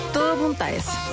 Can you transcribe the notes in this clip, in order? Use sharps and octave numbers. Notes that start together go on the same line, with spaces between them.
B4